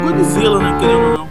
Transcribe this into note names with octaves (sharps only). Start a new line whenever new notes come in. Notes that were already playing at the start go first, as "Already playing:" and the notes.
Already playing: F3
D3
D2
D2
F3 A#3 A#4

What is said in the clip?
Godzilla, né? Querendo ou não.